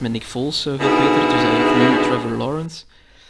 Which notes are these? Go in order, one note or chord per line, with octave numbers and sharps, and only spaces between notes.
G#2 B2 D3 E4 G#4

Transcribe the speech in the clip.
Met Nick Foles, eh, god beter. Dus hij heeft nu Trevor Lawrence.